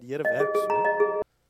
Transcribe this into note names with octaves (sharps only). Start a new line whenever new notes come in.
D#5
G#4
G#4
A#5
D#5
G#4